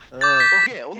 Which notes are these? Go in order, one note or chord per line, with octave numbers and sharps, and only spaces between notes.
D6 G6 A6
B6